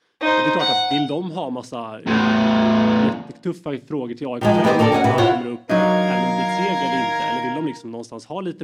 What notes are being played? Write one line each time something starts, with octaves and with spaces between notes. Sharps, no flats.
D#4 C5
F#5
E2 A2
D#3 F3 G#3
B3 C4 D#4 G4 G#4 C5
A#3 C4 A4 A#4 D5
C#4 F#4 D#5 F#5
C3 B4 E5
E4 F4 C5 C#5 E5 F#5
D#3 F#3 D4 D#4 A#4 F5 G#6